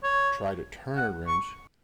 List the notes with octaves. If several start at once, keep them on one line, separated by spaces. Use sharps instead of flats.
C#5
F#5
C#6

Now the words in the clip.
try to turn a wrench,